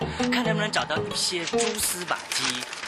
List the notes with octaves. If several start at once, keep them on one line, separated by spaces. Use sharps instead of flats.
D2
B3
E3
G#5
G#2
C#5
A#3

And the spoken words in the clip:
看能不能找到一些蛛丝马迹。